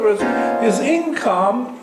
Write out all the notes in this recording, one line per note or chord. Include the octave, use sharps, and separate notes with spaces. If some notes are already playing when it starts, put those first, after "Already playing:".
A#3 B3 C#4 D#4 F4 C5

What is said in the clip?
words his income